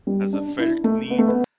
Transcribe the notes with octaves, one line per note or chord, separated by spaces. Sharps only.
G3
D4
E4
A3
B3
A3
B3